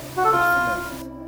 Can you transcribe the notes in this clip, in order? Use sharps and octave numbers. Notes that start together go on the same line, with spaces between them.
F#4
A4
F4